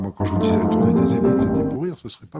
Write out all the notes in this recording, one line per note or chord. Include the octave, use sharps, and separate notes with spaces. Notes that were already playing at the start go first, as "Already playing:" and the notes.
G#2
F3 A3
G#2
F3 A3
A#2
G3 C4
A#2
G3 C4
A1
D#3